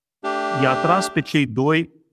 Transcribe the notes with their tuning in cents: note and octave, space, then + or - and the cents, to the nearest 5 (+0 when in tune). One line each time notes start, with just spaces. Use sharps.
A3 +0 D4 -15 G4 +0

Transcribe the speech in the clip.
i-a tras pe cei doi